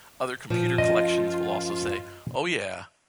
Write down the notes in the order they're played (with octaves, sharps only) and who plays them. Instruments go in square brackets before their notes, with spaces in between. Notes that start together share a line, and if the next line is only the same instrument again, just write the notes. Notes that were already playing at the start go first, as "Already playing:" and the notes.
[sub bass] A#2 [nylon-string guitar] F3
[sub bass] F#2 [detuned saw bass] F4 [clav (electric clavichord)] D#5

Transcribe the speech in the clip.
other computer collections will also say, oh, yeah,